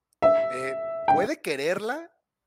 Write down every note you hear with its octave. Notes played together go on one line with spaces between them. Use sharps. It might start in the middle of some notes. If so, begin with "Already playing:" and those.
E5
G5